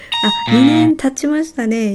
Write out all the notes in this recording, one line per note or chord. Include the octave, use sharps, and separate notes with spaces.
A#5
A#2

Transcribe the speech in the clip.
あ2年経ちましたね。